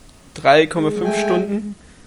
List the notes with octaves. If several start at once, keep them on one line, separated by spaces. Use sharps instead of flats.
G#3
A3 G5 G#5